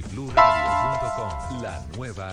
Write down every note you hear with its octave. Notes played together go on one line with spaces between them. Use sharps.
E5 F5 A5 B5 C6 E6